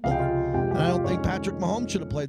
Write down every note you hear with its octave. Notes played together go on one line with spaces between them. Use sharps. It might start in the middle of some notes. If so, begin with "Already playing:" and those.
C#2 C3 F3 G#3 F5
G5
F4 F5
F2 C3 F3 G#3 G4 G5
G4 G5
G5
F4 F5
F2 D#3 G#3 C#4 C#5